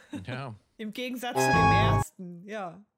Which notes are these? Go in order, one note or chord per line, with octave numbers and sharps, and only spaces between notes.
C3 G#5
G#1 F2 E3 C#6
C3